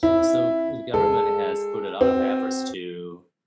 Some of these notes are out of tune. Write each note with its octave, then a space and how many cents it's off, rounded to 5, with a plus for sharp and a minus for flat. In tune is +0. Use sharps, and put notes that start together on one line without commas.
C4 +40 E4 +0
G#3 -20 A4 +5
C4 +0 F#4 +35